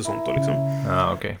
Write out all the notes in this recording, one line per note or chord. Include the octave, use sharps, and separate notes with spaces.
E4 A#4
C#3